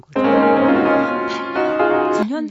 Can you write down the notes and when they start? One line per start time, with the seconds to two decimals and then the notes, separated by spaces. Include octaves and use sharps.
0.16 G#3 C4
0.24 A#3 C#4
0.33 C4 D#4
0.42 A#3 C#4
0.57 C#4
0.62 C4 D#4
0.68 F4
0.74 D#4 F#4
0.85 C#4 F4
1.56 D#4 F#4
1.79 F4 G#4
1.90 D#4 F#4